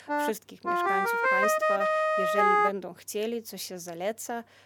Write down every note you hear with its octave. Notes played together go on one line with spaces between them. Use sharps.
D4
F4
G4
A#4
C5
D#5
D#5
D#5
G#4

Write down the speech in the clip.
wszystkich mieszkańców państwa, jeżeli będą chcieli, co się zaleca,